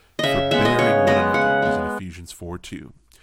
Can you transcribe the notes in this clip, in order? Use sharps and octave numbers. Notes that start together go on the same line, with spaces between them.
C#3 D#5 E5
G#3 B3 E5
D#5
C#3 C#5
G#3 B3 D#5
C#3 F#5
G#3 B3